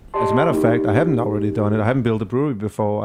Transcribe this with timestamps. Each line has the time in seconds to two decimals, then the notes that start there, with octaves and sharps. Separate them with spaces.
0.14 G4 D5 D#5 A5 C6
0.50 A#3 D#4 E4 G4